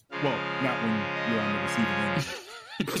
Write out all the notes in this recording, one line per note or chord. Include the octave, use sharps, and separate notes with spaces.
C#3 F3 G#3 C#4 F5
D#5
C#5